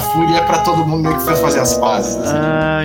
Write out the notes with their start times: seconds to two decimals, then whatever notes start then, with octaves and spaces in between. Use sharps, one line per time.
0.01 G#4
1.04 C3 F4 G4
1.27 A#2 B3 E4 D#5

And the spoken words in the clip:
Fúria pra todo mundo meio que fazer as pazes. assim. Ah,